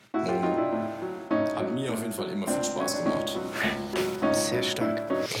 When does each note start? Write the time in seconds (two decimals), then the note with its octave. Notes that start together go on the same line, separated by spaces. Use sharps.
0.14 A2 E4 F#4
0.28 F4 G4
0.43 F#3 D#4 F4
0.57 D4 E4
0.72 A2
1.02 F#3
1.30 A2 C#4 D#4
1.60 F#3
1.89 A2
2.18 F#3
2.47 C#2 C4 D4
2.76 B2 F#3 C#4
2.94 D4
3.06 C#2 C#4 D#4
3.35 B2 F#3
3.64 C#2
3.93 B2 F#3
4.22 C#2 C#4 D#4
4.52 B2 F#3
4.80 A2 D4 E4
5.10 F#3 C#4 D#4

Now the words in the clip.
und hat mir auf jeden Fall immer viel Spaß gemacht. Sehr stark.